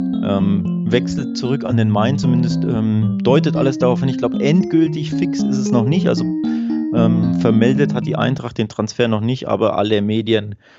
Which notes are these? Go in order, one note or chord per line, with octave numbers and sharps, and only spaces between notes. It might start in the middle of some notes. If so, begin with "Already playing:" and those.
Already playing: F#3 C4
A3
F3
F3
C#4
A#3
A#3
A2
G3
E3
C4
A2
G3
E3
D#4
F3
C4
G#3
F4
D#3
C#4
G#3
G#4
F3
D#4
A#3
D#4
F3
C4
G#3
D#3
D#3